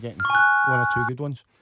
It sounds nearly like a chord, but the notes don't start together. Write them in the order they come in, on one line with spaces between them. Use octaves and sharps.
F6 C#6 G#5 F#6